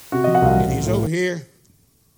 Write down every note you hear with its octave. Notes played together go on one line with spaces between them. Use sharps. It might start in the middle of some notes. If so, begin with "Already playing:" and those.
C3 F#4
F3 D#5
F#5
C2 F5
A1
A1
A2